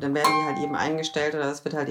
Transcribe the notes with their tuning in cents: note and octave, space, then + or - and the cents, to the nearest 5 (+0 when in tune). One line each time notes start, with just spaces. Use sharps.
G5 +0 C6 +35